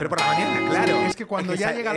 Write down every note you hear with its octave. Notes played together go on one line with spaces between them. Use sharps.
A2 G#4
F#3 C#4 E4
A2
F#3 C#4 E4
G#4